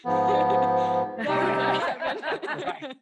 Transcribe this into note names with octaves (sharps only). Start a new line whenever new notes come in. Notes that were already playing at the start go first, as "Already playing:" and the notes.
G#2 F3 B3
C3 G3 C4 D#4 G4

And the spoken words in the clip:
that would not happen.